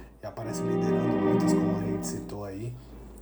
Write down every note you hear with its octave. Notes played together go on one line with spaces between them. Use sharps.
F3 G3 B3 D#4 G4